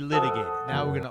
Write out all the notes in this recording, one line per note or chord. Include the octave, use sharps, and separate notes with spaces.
A4 C5 F#5 A5 D#6
F#1 F#5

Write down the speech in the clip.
litigate it. Now we're going to